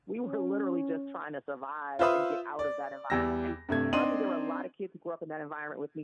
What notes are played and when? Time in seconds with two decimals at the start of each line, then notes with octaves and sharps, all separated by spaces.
0.24 C#4
1.99 F4 B4 C5 E5 B5 D#6
2.59 D5
3.10 E2 G3 E6 A#6
3.69 G2 C3 A3 G#6
3.93 C4 D4 D#4 C6 D#7 F#7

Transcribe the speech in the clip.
We were literally just trying to survive and get out of that environment. And honestly, there were a lot of kids who grew up in that environment with me